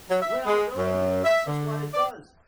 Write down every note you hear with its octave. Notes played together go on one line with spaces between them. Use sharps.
F#3
E5
G#3
F#2
E5
D3
D5